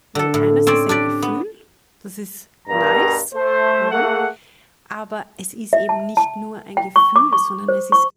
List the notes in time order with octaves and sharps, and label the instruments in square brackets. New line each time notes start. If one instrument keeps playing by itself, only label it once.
[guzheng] D3 A4
A2
C4 C#4 C5 D5
D4 G4 D5
B3
[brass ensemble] G2 B2 A#4 A#5
A3 C5
A3 A#3 G#4 F#5
[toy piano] E5
A5
A5
G5
C#6
D6
C#6
C5
C#6